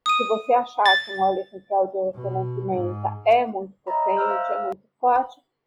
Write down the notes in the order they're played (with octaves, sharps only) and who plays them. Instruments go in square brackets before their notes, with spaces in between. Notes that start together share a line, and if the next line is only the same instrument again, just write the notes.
[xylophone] D#6 D#7
[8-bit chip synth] A6
[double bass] B2
G#2
[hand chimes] C#5 D#5 E5 A#5 B5
C5 E6 F6 G6
E5 F5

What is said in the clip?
Se você achar que um óleo essencial de hortelã-pimenta é muito potente, é muito forte,